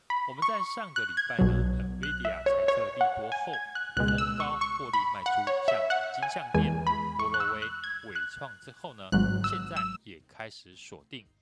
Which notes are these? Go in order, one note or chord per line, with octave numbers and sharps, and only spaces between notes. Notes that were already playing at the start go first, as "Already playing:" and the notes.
B5
C#6
F#6
G#6
B1 B2 F#3
F#6
E5
C#5
C#5
F#5
G#5
G#6
F#6
C#2 B2 G#3 F#6
F#6
E6
C#6
C#6
B5
F#5
C#5
E5
F#5
G#5
E2 E3 G#3 G#5
B5
C#6
F#6
E6
F#6
G#6
F#6
G#1 G#2 F#3 F#6
E6
E6